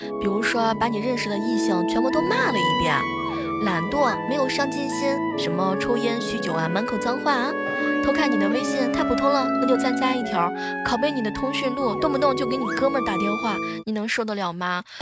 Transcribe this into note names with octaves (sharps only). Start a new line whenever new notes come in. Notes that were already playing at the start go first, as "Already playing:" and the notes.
Already playing: C#3 G#3 B3 E4 G#4
C#6
F#2 D3 G#3 D4 B5
B2 A3 E4 A4 A5
F#2 D3 F#3 B3 B5
B5
E2 D3 A3 E4 C#6
D6
G#2 E3 G#3 B5
A5
A2 E3 B3 E4
B5
D3 A3 C#4 G#4 D5
C#5
C#3 E3 G#3 B3
B4
B2 G#3 B3 D4 A4
C#5
B2 A3 D4 A4
C#3 G#3 C#4 D5
E5
B2 A3 C#4
F#5
F#3 C#4 G#4
G#5
D3 G#3 C#4 A5
C#6
E2 D3 G#3 B3 F#4
F#2 E3 A3 E4 A4
D6
A2 E3 A3 E4